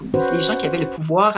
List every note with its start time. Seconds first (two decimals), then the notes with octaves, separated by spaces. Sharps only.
0.14 C#4 F#4 B4 C5